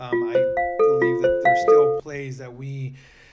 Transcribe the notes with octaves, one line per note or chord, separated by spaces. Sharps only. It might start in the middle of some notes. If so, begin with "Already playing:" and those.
F4
C5
F5
A4
F4
C5
F5
A4